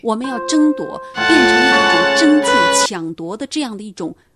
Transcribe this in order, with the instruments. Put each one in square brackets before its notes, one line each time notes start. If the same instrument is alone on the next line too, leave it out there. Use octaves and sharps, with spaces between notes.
[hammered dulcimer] C5
[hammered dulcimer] A2 F4 [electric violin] F#5 A5
[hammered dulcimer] C#3 G#3 C#4
[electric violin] B4